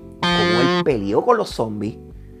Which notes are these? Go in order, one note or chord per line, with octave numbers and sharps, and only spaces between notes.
F3